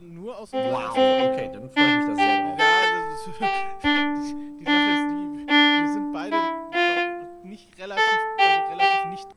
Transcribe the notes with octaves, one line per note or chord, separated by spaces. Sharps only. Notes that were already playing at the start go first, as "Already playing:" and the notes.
C4
C4
D4
G4
A4
G4
D4
D4
D4
E4
F4
A4
G4
G4